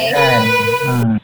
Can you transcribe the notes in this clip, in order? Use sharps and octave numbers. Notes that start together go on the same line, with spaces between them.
A#4 B4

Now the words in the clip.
Kan? Hmm.